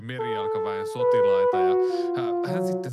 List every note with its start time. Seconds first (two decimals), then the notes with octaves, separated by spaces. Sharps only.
0.19 A4
1.00 B4
1.53 F#4
1.90 F4
2.47 F#3